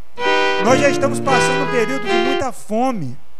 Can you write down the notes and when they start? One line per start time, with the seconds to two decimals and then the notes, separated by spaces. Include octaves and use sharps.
0.19 D#4 G4 B4
0.65 A2 D3 F4
0.97 A#2
1.26 E3 G4 B4
1.66 G#4
2.06 F4 G4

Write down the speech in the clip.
Nós já estamos passando um período de muita fome.